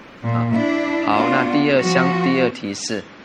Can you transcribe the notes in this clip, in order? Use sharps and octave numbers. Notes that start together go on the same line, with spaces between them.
A#2
D4 E4
A#3 B3 D4 F4 F#4
F3 F#4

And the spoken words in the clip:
啊，好，那第二项第二题是